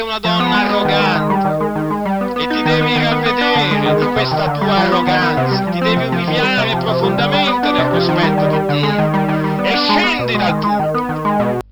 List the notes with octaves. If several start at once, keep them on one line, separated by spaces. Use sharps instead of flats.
F3
B3
G#3
B3
D#3
G#3
D#3
G3
D#3
G#3
D#3
G#3
G3
B3
B3
D#4
D#3
B3
D#3
B3
B3
D4
D3
G#3
D#3
B3
C3
D#3
D3
G3
F3
B3
D#3
B3
C3
G3
F3
C4
C3
F3
D#3
G3
C3
F3
C3
G3
D3
G3
B3
D4
C3
F3
D#3
G3
D#3
G3
D3
G#3
D#3
G3
D#3
G3
B3
D4
G#3
B3
B2
G#3
D#3
G#3
D#3
B3
D#3
G#3
B2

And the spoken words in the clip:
una donna arrogante e ti devi ravvedere di questa tua arroganza, ti devi umiliare profondamente nel cospetto di Dio e scendi dal pulpito